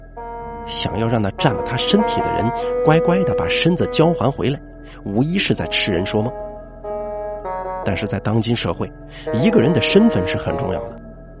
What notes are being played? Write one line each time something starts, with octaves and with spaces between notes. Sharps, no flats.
A#3
F#3
B3
A#3
B3
A#3
A#3
A#3
B3
B3
A#3
G#3
G#3
F#3
F#3
E3
D#3
E3
D#3
C#3
A#2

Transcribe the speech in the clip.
想要让那占了他身体的人乖乖的把身子交还回来，无疑是在痴人说梦。但是在当今社会，一个人的身份是很重要的，